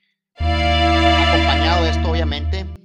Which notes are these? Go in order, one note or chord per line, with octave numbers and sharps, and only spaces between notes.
D#2 E4 D5 F5